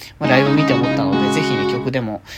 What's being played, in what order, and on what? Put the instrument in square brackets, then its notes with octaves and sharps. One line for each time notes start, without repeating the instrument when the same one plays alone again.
[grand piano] G#3 [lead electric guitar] D#4
[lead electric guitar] C#4
[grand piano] C#3 [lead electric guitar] D#4
[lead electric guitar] D#4
[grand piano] C#3 [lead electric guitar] F#4
[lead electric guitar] D#4
[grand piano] C#3
[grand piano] G#3 [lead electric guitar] F#4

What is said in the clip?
まあ、ライブ見て思ったので、ぜひね、曲でも